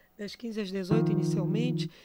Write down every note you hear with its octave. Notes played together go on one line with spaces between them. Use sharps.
D#3 F3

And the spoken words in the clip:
das 15 às 18 inicialmente,